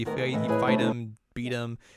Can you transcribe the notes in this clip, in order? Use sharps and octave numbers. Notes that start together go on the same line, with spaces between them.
D2 D#3 B3 A#4
G#4
A2 E3 D#5 E5
E4 G#4 B4 C#5 G#5
D3 A3 C5 A5
D3 D#4 E4 C5